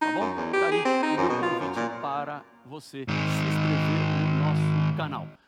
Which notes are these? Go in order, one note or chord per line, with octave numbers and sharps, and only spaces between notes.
D#4
F#2
E2
G4
G#4
C4
D#4
F#2
B2
F4
F#2
A#2
G#2 D#3